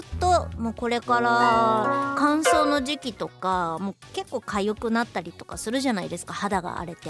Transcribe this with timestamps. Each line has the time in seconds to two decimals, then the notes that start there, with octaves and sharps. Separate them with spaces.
0.12 E2 A2
1.06 B2
1.40 A#5 B5
1.84 C#4
2.45 B4 C5 D5 F5 F#6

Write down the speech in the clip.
と、もうこれから乾燥の時期とか、もう結構痒くなったりとかするじゃないですか、肌が荒れて。